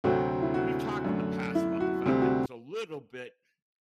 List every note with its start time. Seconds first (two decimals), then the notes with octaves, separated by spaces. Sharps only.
0.04 D2 C3 F#3 A3 C4 F#4
0.42 E4
0.54 F#4
1.05 F#2 D3 A3
1.55 E4
1.80 F#4
2.06 D2 C3 G3 C4
2.22 F#4